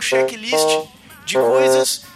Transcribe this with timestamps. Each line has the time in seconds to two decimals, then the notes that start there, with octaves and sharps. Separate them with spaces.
0.12 C3
0.52 D#3
1.35 C3
1.42 A#2
1.51 C3